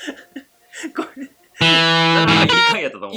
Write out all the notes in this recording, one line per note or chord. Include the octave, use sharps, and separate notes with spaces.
E3
G#2 E3
A#4 B4